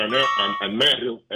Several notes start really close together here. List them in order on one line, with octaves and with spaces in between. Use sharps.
D6 E6 A#6 C#6